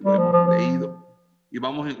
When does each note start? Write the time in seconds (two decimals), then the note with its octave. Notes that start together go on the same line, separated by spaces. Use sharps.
0.04 G3
0.18 F3
0.33 F3
0.48 F3